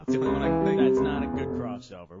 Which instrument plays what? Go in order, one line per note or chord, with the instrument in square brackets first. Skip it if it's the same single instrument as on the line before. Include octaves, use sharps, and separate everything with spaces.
[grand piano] C3
C#2
E3
G3
C3
C#2
E2
F1
B2